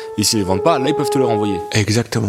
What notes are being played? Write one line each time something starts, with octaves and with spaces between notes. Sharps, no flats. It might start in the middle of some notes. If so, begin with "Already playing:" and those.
Already playing: A4
G#4